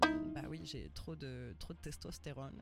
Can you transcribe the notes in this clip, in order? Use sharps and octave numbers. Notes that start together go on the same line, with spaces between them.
D#4 E4